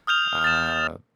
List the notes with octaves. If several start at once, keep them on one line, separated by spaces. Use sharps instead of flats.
D#6 F6 G6 F7
A6 E7